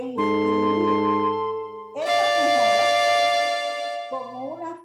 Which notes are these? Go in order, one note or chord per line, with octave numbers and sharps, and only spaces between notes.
G#2 A4 C6
D5 F5